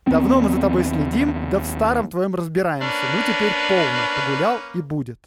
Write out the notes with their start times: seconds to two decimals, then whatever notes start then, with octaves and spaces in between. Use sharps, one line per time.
0.07 D#2 B3 C4
2.81 A#3 C#4 D4 B4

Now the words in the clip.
Давно мы за тобой следим, да в старом твоем разбираемся. Ну, теперь полно. Погулял и будет.